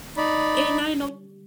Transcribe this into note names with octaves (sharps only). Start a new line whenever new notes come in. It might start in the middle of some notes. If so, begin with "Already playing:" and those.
D#4 D5 B5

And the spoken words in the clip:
ei näin ole